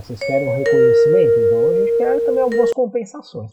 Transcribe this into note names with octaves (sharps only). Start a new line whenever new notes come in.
C#5
A#4
A#4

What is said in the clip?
Vocês querem um reconhecimento? Então a gente quer também algumas compensações.